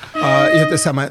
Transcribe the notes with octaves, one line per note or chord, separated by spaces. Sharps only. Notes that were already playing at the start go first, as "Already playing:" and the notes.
D#4 D#5